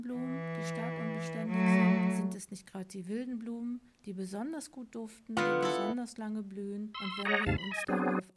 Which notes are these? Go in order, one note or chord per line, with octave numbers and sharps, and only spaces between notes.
E3
F#3 A3
D3 B3 F4
E4 A4
C6 E6
G#4 C#5 D#5 F#5 A#5
D#2 G#2 C3 F5 A5
B5
D#5 G#5
F#3 B3 C4 D4 G#4